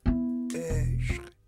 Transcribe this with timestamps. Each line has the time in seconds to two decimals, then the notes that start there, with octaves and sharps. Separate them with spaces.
0.06 B3 E4
0.70 E1
1.09 F4